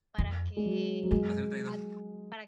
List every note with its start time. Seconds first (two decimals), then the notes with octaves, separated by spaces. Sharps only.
0.18 F2
0.57 G#3
0.65 F#3
1.03 F#3
1.11 F#2 G#3